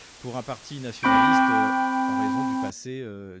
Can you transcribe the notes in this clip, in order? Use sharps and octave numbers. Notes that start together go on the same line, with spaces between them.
C4 G5 B5 C#6 G6 D7